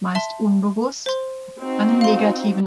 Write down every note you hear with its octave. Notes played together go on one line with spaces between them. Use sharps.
E5 A5 C6
C5 C6
C4 D#4 F#4
F5 C6